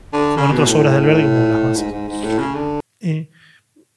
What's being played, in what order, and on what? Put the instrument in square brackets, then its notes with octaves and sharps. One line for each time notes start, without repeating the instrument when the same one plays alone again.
[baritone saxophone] D3
C#3
B2
A2
G#2
G#2
G#2
A2
C#3
D3